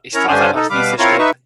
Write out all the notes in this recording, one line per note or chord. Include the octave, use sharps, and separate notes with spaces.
C#4 E4 A#4 C#5 A#5
G2 D3 C#4 D4 C5 G#5
D#4 A4
B2 G3 B4 F5 D6
C4 E4 F4 A#4 C#5 F5
D#4 B4 E5 C#6